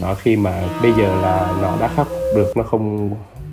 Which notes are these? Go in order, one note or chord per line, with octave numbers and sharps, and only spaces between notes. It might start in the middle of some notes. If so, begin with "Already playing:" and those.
E3 D#4
C5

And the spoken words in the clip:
đó, khi mà bây giờ là nó đã khắc phục được nó không